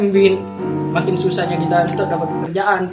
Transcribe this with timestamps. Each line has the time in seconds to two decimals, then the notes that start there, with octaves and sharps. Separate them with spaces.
0.15 G2 A4
0.57 D3 F#3 A#3 D#4
1.00 G2 F#5
1.42 D3 F#3 A#3 D#4 G5
1.54 F#5
1.66 G5
1.84 G2 G5
1.96 A5
2.06 G5
2.27 D3 F#3 A#3 D#4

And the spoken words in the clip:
yang bikin makin susahnya kita untuk dapat pekerjaan.